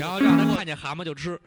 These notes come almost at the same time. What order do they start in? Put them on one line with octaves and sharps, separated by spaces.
C#4 A#3 E3